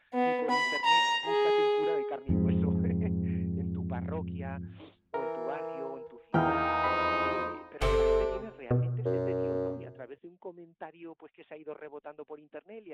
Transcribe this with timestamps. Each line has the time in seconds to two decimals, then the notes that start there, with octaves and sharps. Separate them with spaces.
0.13 B3
0.50 B5
0.85 A#5
1.26 G#4
2.29 F2 G#2
5.14 E3 A#4
6.34 E2 A#3 D#4 E4 G5 F6
6.84 F2 B5
7.82 G1 C3 C4 D4 A4
8.71 B2
9.06 F#2